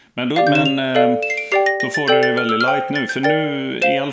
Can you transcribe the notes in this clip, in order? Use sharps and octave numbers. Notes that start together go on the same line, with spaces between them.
G4 D5 F5
G6
E7
F7
A4 D5 F5
E7
C7
D7
G4 D5 G5 C7
A#6
A#6
A6
A4 D5 G5 G6
A6
F6
E6
F6
C5 G5
A6
G6
A#4 D5 G5 A6
C5 F5 E7